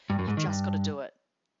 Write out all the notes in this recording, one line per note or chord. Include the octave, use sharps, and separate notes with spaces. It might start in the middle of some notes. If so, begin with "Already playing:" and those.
G2
F#2
G#2
D#3
G2